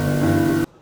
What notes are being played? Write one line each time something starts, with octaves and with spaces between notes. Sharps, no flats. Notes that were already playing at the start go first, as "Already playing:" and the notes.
Already playing: G1
G2 E3